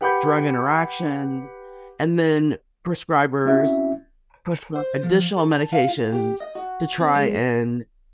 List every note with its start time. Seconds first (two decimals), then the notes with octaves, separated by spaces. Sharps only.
0.01 G4 B4 F#5 B5 D6 G6
3.45 C4 C#4 E4 F#4 E5
4.76 C5
5.03 F3
5.37 A4
5.51 A5
5.73 F5
5.88 F4
6.12 G4
6.40 D#5
6.55 F#4
7.00 C4
7.15 G#3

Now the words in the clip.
drug interactions, and then prescribers additional medications to try and